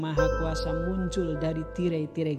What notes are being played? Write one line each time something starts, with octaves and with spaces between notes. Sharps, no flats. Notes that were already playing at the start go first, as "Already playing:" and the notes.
G#1 B4 C5 E6 G6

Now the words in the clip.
Maha Kuasa muncul dari tirai-tirai